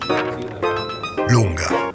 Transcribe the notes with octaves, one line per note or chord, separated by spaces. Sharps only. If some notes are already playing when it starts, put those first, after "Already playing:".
E6
D#4 F#4 A#4 C#5 D#6
F4 A4 C5 D#6
E6
E6
D#6
D#4 G4 C5
C#4 F4 A#4 C#5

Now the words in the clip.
Lunga,